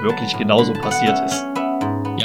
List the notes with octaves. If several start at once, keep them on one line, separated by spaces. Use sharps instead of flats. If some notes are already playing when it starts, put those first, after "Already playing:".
Already playing: B2 D3 B4
F#3 A5
A2
D3 B5
A5
B3
F#5
C#4 E5
C#4
B3 E5
G#2
B3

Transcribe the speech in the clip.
wirklich genauso passiert ist. Ja,